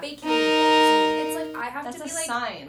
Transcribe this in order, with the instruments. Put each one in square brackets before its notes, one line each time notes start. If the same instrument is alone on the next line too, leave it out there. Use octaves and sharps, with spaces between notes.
[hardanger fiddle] D#4 A#4